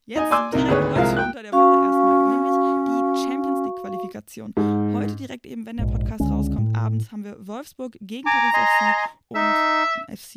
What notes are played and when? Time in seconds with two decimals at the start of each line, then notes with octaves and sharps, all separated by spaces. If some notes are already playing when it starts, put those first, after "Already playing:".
0.16 D#4 D#5 G#5
0.31 D5 G#5 C6 D6 E6
0.52 C2 C3 D#4 A#4
0.68 G#1 D2 G#4 B4 C#5
0.95 C2 F3 G#3 A#4 F5
1.17 G5 F#6
1.52 C#4 F#4 F5 C#6
4.57 G#2
5.79 A#1 G#2
6.20 C#2 D3 G#3 C#4
6.58 A2
8.26 G#5 A#5 D6
8.54 D#5 G#5 C6
9.35 D#4 E5